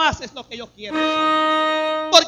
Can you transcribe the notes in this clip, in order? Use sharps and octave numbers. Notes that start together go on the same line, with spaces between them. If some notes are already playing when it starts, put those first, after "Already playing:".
D#4 D#5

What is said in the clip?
haces lo que yo quiero, Saulo? ¿Por